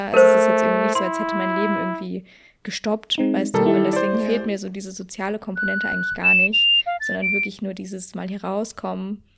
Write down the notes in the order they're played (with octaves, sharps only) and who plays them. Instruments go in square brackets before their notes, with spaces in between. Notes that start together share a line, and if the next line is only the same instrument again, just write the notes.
[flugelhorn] A3 [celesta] A#4 C5
[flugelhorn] E4 [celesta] C6
[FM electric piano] G#3 C4 D#4
[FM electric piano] B2 A#4 [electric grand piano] D#3 G3 A4
[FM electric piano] E4 G4
[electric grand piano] C5 D5
[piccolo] F#6
E7
F7
F5
A6
D7